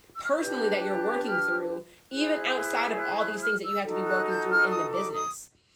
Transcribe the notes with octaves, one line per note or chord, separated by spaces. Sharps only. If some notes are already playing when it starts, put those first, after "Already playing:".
E6
F6
F#6
D4 G4 B4 G6
F#6
F6
E4 G#4 C5 F#6
F#6
F#6
F#6
F6
E6
D#4 F#4 A4
F#6
G6
F6
D#6
D6
D#6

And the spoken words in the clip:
personally that you're working through, even outside of all these things that you have to be working through in the business.